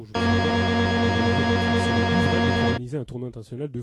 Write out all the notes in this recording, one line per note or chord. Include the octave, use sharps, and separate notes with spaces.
F#2 A#3 G#6